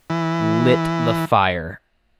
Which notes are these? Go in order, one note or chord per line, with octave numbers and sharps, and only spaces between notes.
E3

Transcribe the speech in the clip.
lit the fire